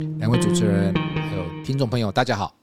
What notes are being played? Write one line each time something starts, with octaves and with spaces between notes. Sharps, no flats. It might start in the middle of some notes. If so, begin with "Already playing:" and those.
Already playing: D#3
F3
D#3
D#3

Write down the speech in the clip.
两位主持人还有听众朋友，大家好。